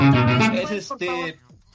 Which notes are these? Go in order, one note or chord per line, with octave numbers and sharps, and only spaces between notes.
C#3
B2
B2
A3